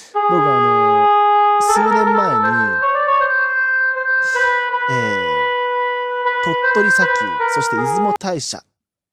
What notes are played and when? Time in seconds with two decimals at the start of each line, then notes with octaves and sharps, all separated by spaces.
0.15 G#4
1.68 A4
1.75 A#4
1.82 A4
1.90 A#4
1.98 A4
2.06 A#4
2.14 A4
2.43 C5
2.82 C#5
2.94 D5
3.07 C#5
3.20 C5
3.96 C5
4.35 B4
4.73 B4
6.25 B4
6.63 C5
7.01 B4
7.40 A#4
7.77 G#4